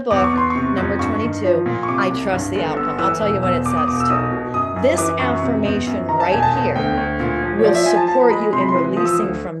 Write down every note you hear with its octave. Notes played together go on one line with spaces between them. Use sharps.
E2 D6
C#6
E2 C6
C3 C#6
F2
G2 C#6
D#3
F3
A#2
C#6
C3 D6
C2
G2
G1
B3 E6
E3 E6
E1 E6
E2 E6
E2 D6
D#6
E1 D6
E6
B1 D#6
B2
F#2 D#6
F#2
E3 D6
F#2 C#6
C3
E2
F#2
D#3 A#5
A5
E1 G#5
A5
E2
D2 G5
D2
A#2
F3
C#5
F3 D5
E5
F3 G#5
A5
F3 A5
A#5
G#3 B5
C3 C6
B5
C6
E3
F3 D#6
E6
D2 D#6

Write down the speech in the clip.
book. Number 22, I trust the outcome. I'll tell you what it says too. This affirmation right here will support you in releasing from